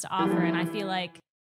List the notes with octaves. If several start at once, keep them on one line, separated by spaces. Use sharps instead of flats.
E3
G3
F3
E4
E3